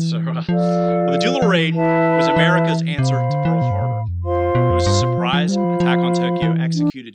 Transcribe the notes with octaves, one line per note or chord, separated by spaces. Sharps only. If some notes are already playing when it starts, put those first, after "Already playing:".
Already playing: E3
F3 F4 A4 D5 F5
F3
E3
E4 B4 E5 A5
E3
C3 C5 F5 B5
B2
D3
E3
B2
G2
B2
A2
F2
F4 C5 F5 C6
B2
F2
G2
B2
F3
F3
G3 F4 C5 F5 B5
F3
F3
E3
D4